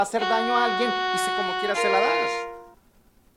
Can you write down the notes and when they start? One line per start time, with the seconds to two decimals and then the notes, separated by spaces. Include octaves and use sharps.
0.19 F#4
1.75 F4 A#4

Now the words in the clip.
a hacer daño a alguien y se como quiera se la das.